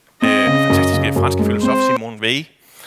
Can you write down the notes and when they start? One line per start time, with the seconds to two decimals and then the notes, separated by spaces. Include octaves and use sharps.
0.22 C4 D#5
0.47 C#3
0.70 F#2
0.93 C#3
1.16 F#2
1.39 G#3
1.62 C4 C5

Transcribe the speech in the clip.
øh, fantastiske franske filosof Simone Weil.